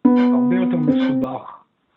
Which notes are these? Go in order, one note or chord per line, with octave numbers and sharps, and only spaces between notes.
B3
C4